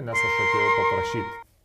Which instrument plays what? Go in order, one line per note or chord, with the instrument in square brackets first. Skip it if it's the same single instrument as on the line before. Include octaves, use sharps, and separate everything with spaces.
[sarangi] A#4 [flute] C6